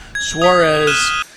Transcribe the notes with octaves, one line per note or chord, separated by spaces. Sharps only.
G#6
D#6 B6
F6 F#6 D#7 E7 G7